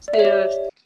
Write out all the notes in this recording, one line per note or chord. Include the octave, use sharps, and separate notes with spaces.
D5
E5
C#5
G4